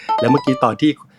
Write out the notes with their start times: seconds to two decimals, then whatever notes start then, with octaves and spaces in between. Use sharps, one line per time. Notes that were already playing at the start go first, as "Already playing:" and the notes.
0.09 A4
0.18 D#5
0.28 A5
0.37 B5
0.47 D5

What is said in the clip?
แล้วเมื่อกี้ตอนที่